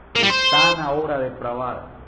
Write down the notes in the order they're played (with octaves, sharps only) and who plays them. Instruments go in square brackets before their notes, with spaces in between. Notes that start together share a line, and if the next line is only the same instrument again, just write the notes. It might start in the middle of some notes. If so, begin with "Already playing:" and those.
[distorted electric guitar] A#3
G3
C5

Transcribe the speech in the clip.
están ahora depravadas,